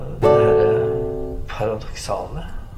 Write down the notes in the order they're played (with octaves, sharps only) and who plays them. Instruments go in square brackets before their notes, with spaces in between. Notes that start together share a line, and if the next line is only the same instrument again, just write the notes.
[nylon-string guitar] C3 F#4 A4 C#5 D5